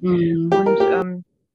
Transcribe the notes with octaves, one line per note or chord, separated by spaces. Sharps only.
G4
A#4
G4